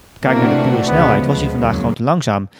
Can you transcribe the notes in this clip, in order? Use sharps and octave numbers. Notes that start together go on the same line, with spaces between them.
C3 E3 A3 A#3 D4 F#4
D2 C#3 F3 G#3 B3
E2 C#3 F#3 A#3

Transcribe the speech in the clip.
kijkt naar de pure snelheid, was hij vandaag gewoon te langzaam.